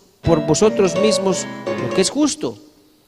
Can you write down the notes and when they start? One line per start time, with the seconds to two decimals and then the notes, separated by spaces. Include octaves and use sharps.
0.23 E3 G3 A#3 E4 E5
0.60 C3 G3 A#3
0.85 E5
0.95 F2 E3 G3 A#3 C#5
1.31 C3 E3 G#3 E4
1.66 G#2 E3 G#3 C4 F4 C#5
1.78 C5
1.91 C#5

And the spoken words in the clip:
por vosotros mismos lo que es justo?